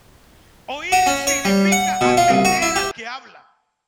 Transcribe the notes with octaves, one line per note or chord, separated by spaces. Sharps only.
F#4
C#4
C#5
G3
F#5
B2
F4
C2
F#4
E4
G4